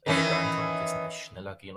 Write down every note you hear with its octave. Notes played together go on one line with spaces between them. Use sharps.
D#3 E3 C#4